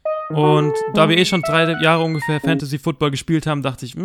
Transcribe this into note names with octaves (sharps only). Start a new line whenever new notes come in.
D#5
D#3
F#4
A4
A4
G#3
C#7
E5
F#5
C7
A#5
C#3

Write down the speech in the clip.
Und da wir eh schon drei Jahre ungefähr Fantasy Football gespielt haben, dachte ich, mh,